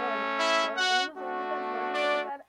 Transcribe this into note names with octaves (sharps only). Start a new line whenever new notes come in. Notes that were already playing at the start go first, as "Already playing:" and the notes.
Already playing: A3 C#4
E4 E5
F#4 F#5
A3 D4 F#4
D4 D5